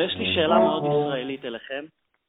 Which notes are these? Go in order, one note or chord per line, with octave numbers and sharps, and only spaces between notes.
F#2
F#3 A3
D3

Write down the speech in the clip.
יש לי שאלה מאוד ישראלית אליכם.